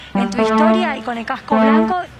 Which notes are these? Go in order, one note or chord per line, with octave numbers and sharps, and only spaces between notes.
G3
A3
A3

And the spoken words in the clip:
en tu historia y con el casco blanco?